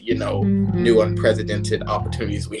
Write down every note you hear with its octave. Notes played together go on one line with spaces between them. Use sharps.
G#1 C4
G#2
G3
G#1
F#3
F3
G#2
G#1
G#1
G#2
G#1
E1
E1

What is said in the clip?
you know, new unprecedented opportunities we